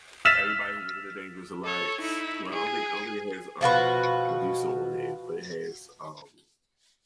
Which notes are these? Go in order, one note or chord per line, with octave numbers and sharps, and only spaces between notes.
E6 F6 A6 B6 E7 F7
A4 C#5
D#4 E4
G#4 G#5
B2 F3 F#4 B4